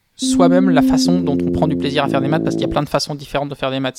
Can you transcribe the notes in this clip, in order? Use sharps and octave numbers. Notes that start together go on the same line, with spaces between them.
C4
F2
A1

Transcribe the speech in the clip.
soi-même la façon dont on prend du plaisir à faire des maths parce qu'il y a plein de façons différentes de faire des maths.